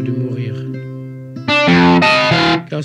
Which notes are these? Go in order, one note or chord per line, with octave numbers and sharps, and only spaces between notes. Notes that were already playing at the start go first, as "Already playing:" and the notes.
D4
F2
D#5 A5
E3 F5